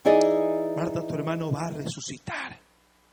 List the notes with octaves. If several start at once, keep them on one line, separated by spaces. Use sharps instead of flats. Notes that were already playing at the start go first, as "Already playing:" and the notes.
E3 D#4 E4 G#4 D5 D#5